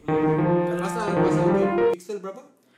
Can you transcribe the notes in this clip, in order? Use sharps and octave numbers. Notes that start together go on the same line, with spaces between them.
D#3
D#3
F3
F3
D#3
F3
G3
F4
A#4